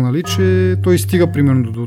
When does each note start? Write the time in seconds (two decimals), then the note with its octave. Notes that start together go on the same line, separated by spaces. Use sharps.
0.24 G2 F3 D#6
1.13 F3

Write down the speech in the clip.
нали, че той стига примерно до,